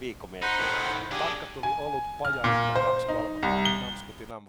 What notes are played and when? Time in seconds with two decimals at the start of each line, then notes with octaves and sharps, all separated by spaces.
0.42 D#4 C5 F#5 B5
0.60 A2 D#3
1.11 D4 G4 G#4
1.63 G#5
2.25 F6
2.44 A#2
2.76 C5
3.08 D#4
3.43 C2
3.65 G7